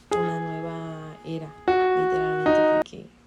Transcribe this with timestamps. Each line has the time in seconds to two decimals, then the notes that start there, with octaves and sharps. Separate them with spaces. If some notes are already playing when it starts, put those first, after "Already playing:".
0.11 G#4
1.68 F#4
2.46 D#4